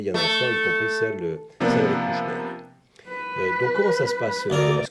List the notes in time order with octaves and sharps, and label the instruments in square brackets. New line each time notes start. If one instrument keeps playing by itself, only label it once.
[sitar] A3
[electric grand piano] C3 F3 A#3 B3 D4
[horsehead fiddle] B4
[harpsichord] D2 A#4 [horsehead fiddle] D5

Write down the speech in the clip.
il y a un instant, y compris celle, celle avec Kouchner. Euh, donc comment ça se passe? Comment est-ce